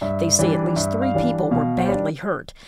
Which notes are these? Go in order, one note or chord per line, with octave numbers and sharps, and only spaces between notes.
G2 E5
E3 G3 D4 D5
G2 E5
F5
E3 G3 D4
B2 F5
C5
G3 D4 D5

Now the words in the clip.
They say at least three people were badly hurt.